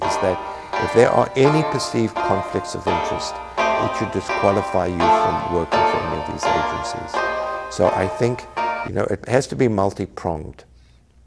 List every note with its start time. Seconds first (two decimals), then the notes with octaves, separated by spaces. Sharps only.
0.02 D#3 G3 D4
0.73 G3 D4 G4 D5
1.45 D4 F4 A4 D#5
2.16 D4 F4 C5 D#5
2.87 G3 A#3 D4 A4 D#5
3.58 A3 C4 G4 C5 D#5
4.29 G3 C4 G4
5.00 F3 A3 D4 A4
5.72 F3 A#3 D#4 A4 D5
6.43 A#3 D4 F4
7.14 D4 G4 C5 D#5
7.85 D4 A4 D#5
8.57 A#3 D#4 A#4 D5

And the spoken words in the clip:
Is that if there are any perceived conflicts of interest, it should disqualify you from working for any of these agencies. So I think, you know, it has to be multi-pronged.